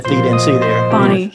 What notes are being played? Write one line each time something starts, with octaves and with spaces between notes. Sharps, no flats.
A#2 F3 A#3 C5 C6
D#5 D#6
C5 C6
C3 F3 C4 G4 G5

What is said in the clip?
have Feed NC there. Bonnie, Yes.